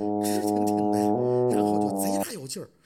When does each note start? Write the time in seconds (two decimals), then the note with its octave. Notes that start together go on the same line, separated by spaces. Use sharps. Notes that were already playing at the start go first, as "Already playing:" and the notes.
Already playing: G#2
0.41 G#2
1.14 B2
1.52 G#2
1.87 G2